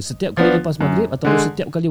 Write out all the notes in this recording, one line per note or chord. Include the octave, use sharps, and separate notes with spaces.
F3 B3 D4
F#2
D3 G#3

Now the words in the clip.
Setiap kali lepas maghrib Ataupun setiap kali